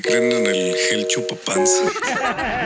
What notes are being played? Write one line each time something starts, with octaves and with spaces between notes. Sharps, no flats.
F#4 A#4 D#5
F#4 C#5 G#5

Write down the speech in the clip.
creen en el gel chupapanza.